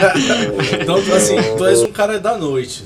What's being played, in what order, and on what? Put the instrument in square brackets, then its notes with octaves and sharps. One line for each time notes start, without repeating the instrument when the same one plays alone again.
[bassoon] A2
G#2
G2
G#2
G2
G#2
G#2
A2
A#2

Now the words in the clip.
Então, assim, tu és um cara da noite.